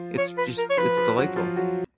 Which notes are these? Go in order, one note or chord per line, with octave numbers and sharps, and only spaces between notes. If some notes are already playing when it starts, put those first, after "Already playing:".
Already playing: F3 F4
C#5
B4
A#4
C#5
F3 F4 B4
F3 F4
F#3 F#4
F3 F4
F#3 F#4